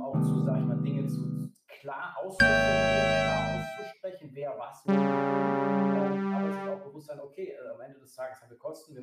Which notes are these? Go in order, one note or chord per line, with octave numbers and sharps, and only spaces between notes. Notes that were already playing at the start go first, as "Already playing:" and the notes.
C3 D#3 G3 A3 B3
G#1 A#3 C#5 E5 G5 G6
C#3 G3